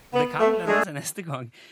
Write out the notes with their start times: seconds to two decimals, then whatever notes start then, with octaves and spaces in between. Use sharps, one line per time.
0.13 B3
0.40 A3
0.66 G#3 A3 D4 G#4